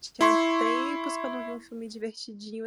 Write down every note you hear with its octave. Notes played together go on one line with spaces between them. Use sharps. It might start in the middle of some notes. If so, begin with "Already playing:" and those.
E4 C6 C#6